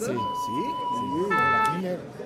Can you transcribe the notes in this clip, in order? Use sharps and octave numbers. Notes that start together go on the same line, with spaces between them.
B5
A4 A5